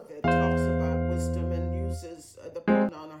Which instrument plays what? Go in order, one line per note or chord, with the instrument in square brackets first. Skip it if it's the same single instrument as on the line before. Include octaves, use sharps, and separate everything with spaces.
[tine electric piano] E2 C5 [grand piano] F5
[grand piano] G#3 C4